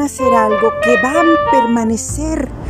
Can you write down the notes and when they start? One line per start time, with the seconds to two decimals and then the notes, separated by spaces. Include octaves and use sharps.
0.19 C5
0.50 D5
0.82 D#5
1.14 D5
1.46 A#4